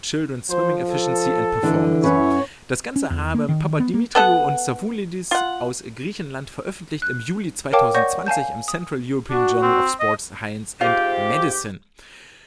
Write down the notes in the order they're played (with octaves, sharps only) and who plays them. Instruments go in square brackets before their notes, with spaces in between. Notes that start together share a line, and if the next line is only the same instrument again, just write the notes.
[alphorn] F3 [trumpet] C5
[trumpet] A4
[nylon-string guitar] D3 D#4 [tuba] E3
[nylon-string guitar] F#2 C#4 B4 [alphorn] E4 [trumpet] C#5
[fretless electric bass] C#4
E2
A#3
D#3
B3
A#3
[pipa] B3 A4 F#5
F4 F#5
[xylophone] F#6
A#4 C#5 F5 G5 A5 D6
C#5 D5 F#5 C#6 G6 A#6
F5 G#5 A5 G6
D#6
[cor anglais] D4 [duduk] F#4
[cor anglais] C4
D#5
[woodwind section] G#2 C3 G4 [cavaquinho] F4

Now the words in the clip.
Children's Swimming Efficiency and Performance. Das Ganze haben Papadimitriou und Savulidis aus Griechenland veröffentlicht im Juli 2020 im Central European Journal of Sports Science and Medicine.